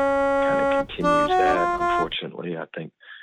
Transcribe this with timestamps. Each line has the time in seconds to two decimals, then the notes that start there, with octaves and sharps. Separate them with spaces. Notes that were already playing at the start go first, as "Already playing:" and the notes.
Already playing: C#4
1.03 D4
1.29 F#4
1.46 D4
1.55 F4
1.79 F4